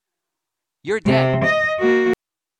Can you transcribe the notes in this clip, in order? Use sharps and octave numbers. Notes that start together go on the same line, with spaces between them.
C3
D#5
A#3 F#4